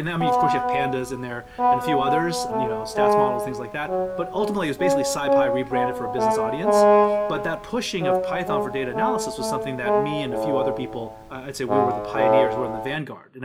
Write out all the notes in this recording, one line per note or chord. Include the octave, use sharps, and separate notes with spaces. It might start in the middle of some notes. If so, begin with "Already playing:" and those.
B3
B3
B3
A3
G#3
F#3
G#3
C#4
C#4
B3
A3
G#3
F#3
G#3
A3
A3
G#3
A2
G#2
A2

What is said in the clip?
And I mean, of course, you have pandas in there and a few others, um, you know, stats models, things like that. But ultimately, it was basically SciPy rebranded for a business audience. But that pushing of Python for data analysis was something that me and a few other people, uh, I'd say we were the pioneers, we were in the vanguard, and